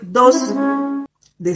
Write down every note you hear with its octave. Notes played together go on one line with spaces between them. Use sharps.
C#4
E4
C4
G#3
C#4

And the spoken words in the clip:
dos de